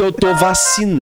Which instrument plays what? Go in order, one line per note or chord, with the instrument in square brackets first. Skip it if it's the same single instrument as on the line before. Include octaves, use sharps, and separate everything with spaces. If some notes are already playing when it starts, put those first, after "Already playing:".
[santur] D#5 F5 D#6 [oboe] A#5
[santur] D5 F5 F#5
[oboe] C5